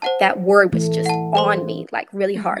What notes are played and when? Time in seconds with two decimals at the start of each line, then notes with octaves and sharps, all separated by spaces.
0.02 C5 F#5 A5
0.73 E3 A3
1.06 F#5 A5
1.35 G#4 C5 C6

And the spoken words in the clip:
Like that word was just on me, like really hard.